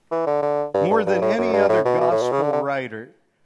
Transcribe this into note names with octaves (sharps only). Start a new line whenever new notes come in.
E3
D3
D3
G2
G2
G2
A2
F#2
G2
A2
B2
B2
A2
B2
C#3
D3
D3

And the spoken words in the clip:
More than any other gospel writer,